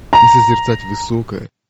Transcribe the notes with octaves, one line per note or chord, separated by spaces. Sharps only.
A#5